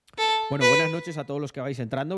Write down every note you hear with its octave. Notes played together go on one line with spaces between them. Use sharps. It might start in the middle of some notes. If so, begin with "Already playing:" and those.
A4
B4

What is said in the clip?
Bueno, buenas noches a todos los que vais entrando.